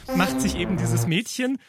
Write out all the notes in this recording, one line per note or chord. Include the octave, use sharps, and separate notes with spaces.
C4
C3
C#2
A2
A#2
A#2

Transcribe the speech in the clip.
macht sich eben dieses Mädchen